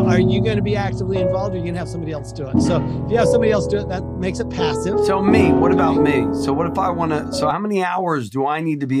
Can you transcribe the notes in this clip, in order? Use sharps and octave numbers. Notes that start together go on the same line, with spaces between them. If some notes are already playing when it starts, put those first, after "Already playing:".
Already playing: B1 A2 F#3 D5
C#5
E1 E2 D3
B4
C#5
A4
G#4
F#1 E2 C#3 F#4
G#4
A4
C#5